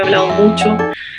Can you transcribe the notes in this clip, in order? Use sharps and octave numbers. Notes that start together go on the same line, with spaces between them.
A#2 D#3 G#4 G#5
E3 E4 G#4 C6
F2 E5 E6
D5 F#5
D#4 A4 D5 D6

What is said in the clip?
hablado mucho.